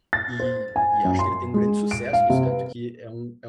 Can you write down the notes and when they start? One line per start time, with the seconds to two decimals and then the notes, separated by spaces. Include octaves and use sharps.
0.13 A6
0.40 C5
0.76 G#5
1.05 F#2
1.19 C6
1.54 G#3
1.91 D7
2.13 F5
2.30 C3
2.45 B4